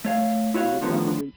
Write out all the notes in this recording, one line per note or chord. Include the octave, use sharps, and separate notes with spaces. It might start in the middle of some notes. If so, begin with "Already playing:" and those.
A3 C#5 F5
E4 F#4 C#5 D#5 F5
D2 A2 D3 D#3 F3 B3